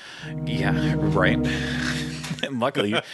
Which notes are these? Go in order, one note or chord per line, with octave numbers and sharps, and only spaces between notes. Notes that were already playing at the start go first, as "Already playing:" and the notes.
C#2 D#3 B3